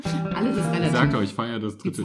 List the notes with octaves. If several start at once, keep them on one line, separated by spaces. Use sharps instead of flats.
E3 G3
G3
F3
G3
E3
A#3
E3 E4
A3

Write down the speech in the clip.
Alles ist Ich relativ. sagte euch, ich feiere das dritte.